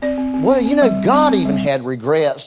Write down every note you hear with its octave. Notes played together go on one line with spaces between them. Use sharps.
C4 D5
C4
C4
C4
C4
G3
G3
C4
C4
G3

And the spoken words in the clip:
well, you know, God even had regrets.